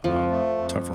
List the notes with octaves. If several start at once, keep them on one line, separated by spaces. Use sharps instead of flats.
F2 F3
A3
F2